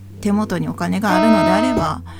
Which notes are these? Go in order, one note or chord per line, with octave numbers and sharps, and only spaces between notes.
D#4 E5